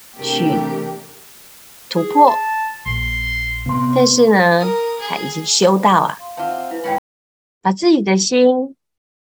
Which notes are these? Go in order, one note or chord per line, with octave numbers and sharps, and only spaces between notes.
C3 E3 A3 D4 G4 A#4
G#4
A5
A#1 C6
C3 B3 C6
A#4 D#6
G#4
F5 C6
C4 F4 E5 F#5 A5 D6
E4 B4 F5 G#5
A2 C#3 G#3 C#4 B4 E5 G5 B5